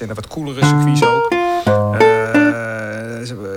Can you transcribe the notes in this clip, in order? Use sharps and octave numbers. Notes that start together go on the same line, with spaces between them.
D3
A#4
F4
G#2
A4
D4